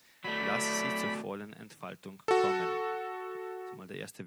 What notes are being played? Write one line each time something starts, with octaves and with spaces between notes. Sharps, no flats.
F#3 A3 D5 B5
F#4 A4